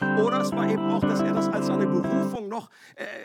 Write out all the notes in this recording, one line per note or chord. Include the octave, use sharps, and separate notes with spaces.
D3 G3 C4 G5
D5
D3 G3 C4 E4
E4
D3 G3 C4 D4
E4
E4
D3 G3 C4
D3 G3 C4 E4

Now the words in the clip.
Oder es war eben auch, dass er das als seine Berufung noch äh,